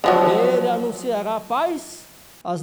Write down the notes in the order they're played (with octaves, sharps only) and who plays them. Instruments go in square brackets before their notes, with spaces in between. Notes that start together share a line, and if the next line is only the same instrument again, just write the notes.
[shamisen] D3 F3 F#3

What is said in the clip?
Ele anunciará paz às